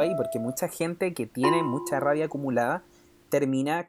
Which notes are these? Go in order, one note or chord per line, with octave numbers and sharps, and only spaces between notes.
E5
E4 F4 G5 A5 B5 C6